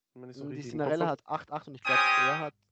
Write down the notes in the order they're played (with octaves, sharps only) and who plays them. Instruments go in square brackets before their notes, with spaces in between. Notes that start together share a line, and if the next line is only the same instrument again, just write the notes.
[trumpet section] C4 C#4 G4 G5 G#5 D#6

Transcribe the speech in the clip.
So die Cinderella hat 8-8 und ich glaube, er hat.